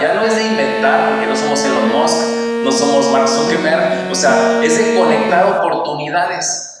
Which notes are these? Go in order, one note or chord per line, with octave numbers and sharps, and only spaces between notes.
A3
C#4
C4
A#3
F#3
A#3
A3
F#3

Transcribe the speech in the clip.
Ya no es de inventar, porque no somos Elon Musk, no somos Mark Zuckerberg, o sea, es de conectar oportunidades.